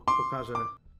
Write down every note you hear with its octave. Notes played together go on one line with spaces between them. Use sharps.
C6 D6
D6